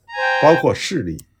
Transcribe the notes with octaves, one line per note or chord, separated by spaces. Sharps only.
C5 G5 G#5 A#5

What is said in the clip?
包括视力、